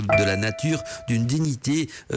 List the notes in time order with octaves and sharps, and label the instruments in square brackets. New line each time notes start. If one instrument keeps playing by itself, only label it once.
[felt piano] E5 D7